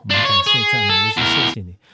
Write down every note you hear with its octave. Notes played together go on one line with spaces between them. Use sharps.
D4 F4
C#5
G#4
A4
E2 A#4